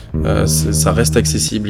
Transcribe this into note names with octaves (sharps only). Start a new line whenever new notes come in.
D#2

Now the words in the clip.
Euh, ça reste accessible.